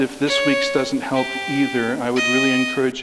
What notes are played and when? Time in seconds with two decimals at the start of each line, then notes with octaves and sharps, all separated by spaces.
0.27 C#5
1.14 G4
2.16 D#5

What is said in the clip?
if this week's doesn't help either. I would really encourage